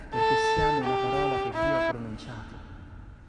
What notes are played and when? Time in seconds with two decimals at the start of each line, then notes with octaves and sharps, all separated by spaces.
0.15 A4
0.84 G4
1.55 E4